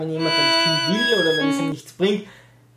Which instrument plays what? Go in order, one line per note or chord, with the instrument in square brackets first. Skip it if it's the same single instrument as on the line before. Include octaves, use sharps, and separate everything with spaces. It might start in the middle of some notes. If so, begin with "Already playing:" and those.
[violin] E4 F#6
G#6
C#4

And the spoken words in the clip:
Wenn jemand da nicht hin will oder wenn es ihm nichts bringt,